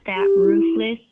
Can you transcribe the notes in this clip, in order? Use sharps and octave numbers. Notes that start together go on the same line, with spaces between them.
G4
E4